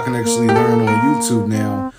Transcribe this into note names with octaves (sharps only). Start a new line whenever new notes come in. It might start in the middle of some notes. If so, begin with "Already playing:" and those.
Already playing: A#4
A#3
G4
A4
A#3 A#4
C4